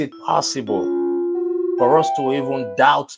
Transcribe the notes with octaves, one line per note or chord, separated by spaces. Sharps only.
E4
C#4 F4
F#4
E5 G5
B4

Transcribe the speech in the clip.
it possible for us to even doubt